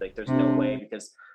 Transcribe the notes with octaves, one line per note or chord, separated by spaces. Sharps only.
C3 D4